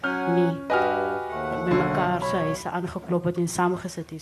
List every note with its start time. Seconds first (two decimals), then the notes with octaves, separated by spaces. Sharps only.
0.03 F#3 C#4 F#5 G#5 F6 G6
0.70 G2 F#4 G4 B4 D#5 G#5 F6
1.29 D#2 A3 F#5
1.71 B1 D3
2.22 C#5 B5